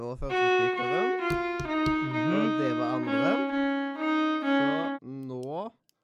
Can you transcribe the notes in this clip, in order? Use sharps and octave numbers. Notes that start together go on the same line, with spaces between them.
F#4
F#4
F4
D#4
D#4
C#4
C#4
D#4
C#4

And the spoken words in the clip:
var første spikeren. Mhm. Og det var andre. Så nå